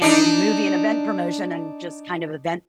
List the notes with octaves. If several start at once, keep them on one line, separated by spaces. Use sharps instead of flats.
D4 D#4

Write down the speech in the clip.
and movie and event promotion and just kind of event